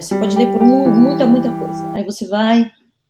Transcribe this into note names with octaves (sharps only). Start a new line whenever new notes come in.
G3
G4
G4
E3